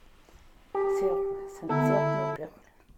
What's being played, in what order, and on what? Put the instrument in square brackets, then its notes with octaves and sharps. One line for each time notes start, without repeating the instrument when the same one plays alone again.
[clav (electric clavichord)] G4
[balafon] D3 B3 [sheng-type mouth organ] E4 [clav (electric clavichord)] A4